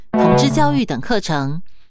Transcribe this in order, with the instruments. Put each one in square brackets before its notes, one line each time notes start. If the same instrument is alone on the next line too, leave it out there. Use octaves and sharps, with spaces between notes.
[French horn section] B2 [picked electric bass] A3
[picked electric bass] C#3
C#3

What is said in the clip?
同志教育等课程，